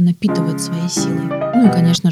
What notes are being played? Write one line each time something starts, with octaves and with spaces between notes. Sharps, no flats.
C#3 F3 G#3
C#3 E3 G3
D5
D#5
F5
B2 G3 B3 F#5